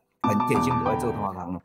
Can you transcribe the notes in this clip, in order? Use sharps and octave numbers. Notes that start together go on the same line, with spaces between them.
B2 A5 D6
A5 D6
E2 A5 D6
A5 D6
D3 G5 B5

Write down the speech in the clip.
很天生就爱做炭矿咯。